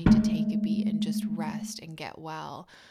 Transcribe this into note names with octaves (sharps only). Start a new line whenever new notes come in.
G#3 A3